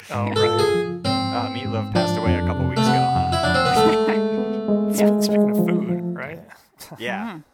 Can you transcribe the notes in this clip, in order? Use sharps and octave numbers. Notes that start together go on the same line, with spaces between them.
G#2
A4
F4
G#4
F3
G#2 C4
B3
G#2
F3 D4
F2
C3
A3
C3 B3
F2
E4
F3 D4
C4
B3
G#3 A3
G#3
B3
G#3
G#3
G#3
F3
F3